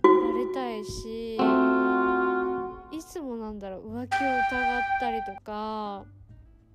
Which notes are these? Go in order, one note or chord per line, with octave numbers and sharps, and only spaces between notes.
F#4
A3 C4 F4 F#4
G5